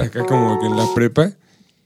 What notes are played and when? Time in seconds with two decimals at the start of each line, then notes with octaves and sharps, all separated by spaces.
0.20 F#3
0.32 A4
0.48 A#5
0.71 A#4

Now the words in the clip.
acá como que en la prepa,